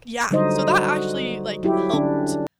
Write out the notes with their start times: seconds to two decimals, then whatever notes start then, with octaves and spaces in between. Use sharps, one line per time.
0.31 D3 F#3 G3 D#4 C5 D#5
0.69 F#4
1.63 F#3 E4 G4
1.93 D3 C#4 D4